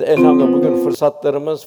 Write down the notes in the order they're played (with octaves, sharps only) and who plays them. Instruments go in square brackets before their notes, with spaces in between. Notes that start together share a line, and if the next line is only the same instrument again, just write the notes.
[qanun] F3 [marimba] C4
[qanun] B3
F3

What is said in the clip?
de elhamdülillah bugün fırsatlarımız,